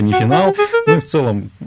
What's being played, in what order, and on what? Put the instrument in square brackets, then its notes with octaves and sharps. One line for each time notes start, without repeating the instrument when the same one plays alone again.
[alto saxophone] F#4
F#4
G4
G#4
A#4
A4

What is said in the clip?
не финал. Ну и в целом